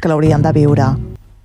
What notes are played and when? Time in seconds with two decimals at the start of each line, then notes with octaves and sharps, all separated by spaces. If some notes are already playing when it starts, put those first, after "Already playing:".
0.25 D1 B2
0.68 A2
0.84 B1